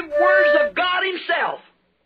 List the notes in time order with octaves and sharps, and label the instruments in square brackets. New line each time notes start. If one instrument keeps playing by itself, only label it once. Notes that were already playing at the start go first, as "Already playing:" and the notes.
[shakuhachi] D5